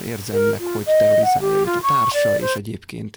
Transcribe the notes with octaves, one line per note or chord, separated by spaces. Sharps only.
A#4
F4
D#5
F#5
G4
F4
C#6
D5
C5